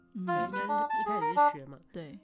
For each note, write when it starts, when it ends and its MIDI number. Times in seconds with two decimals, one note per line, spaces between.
0.28 0.45 65
0.53 0.65 71
0.68 0.85 62
0.90 1.04 81
1.06 1.19 68
1.21 1.31 70
1.36 1.48 62